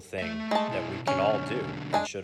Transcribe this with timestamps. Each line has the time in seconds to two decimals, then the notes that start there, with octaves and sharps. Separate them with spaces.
0.18 A3 E5
0.51 G#3 A5
0.68 B2 E4
1.07 B1 D3 C#4
1.93 G#3 D4 G#5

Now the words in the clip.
thing that we can all do and should